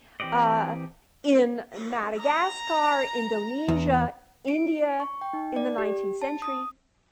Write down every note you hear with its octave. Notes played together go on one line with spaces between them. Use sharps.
E3 C4 G4 D5 D#5
A#5
E2
D7
C#6
G5
D#4
D5
G4
A5
D#6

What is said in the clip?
uh, in Madagascar, Indonesia, India in the 19th century,